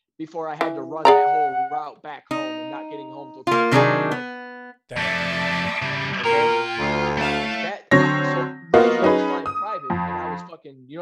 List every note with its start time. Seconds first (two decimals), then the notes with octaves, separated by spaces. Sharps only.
0.61 E3
1.05 G#4 D5 F#5 A#5
2.31 D#4
3.47 A#3 F4
3.71 C3 D#3 F#3 D4 D#4 G#4
4.11 B3
4.97 F2 A3 D5 E5 A5
5.82 C#3 G3
6.24 B2 F4 A#4 G5 A#5
6.78 D2
7.17 A3 E4 C#5 F5 A5
7.91 D3 F#3 C4 C#5 A#6
8.74 A#3 B3 F4 F#4 D#5
9.02 F#3 C#4 D#4 G#4 B4
9.46 D#6
9.90 F2